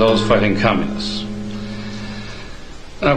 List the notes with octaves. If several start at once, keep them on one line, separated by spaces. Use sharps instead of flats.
A2 G#3